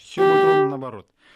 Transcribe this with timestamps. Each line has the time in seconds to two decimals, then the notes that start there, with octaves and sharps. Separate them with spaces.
0.19 G4